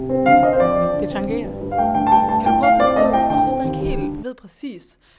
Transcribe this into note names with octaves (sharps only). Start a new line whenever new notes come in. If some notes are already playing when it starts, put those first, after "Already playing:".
Already playing: C3
C4
D3 F5
C4 D#5
C5
F2 D5
F3
D3
C4
D3
G2
G2
F5
A3 G5
D3 G5
A5
G2 G5
A3 A5
A2 G5
A2 F5
C4 D5
A3 D#5
A2 G5
D3 G5
C4
D#2
G3
D3